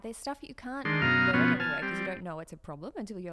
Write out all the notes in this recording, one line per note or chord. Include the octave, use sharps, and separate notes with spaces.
D#3 G#3 D4 C6
F#2 B2 D#5 F5 A#5 F6
B2 F3 B3 C#4
G#5 A5 F6
G3 C4